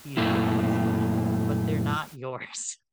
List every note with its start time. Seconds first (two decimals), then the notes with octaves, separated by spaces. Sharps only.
0.17 F#2 A#2 A3 A#3 E4